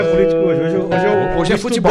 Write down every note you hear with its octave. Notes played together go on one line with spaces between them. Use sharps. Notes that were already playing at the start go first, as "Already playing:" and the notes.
Already playing: E3
F#3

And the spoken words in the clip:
é político hoje. Hoje, hoje é o, Hoje é o futebol.